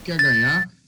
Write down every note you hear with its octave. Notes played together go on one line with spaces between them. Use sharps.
A6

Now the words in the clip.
quer ganhar.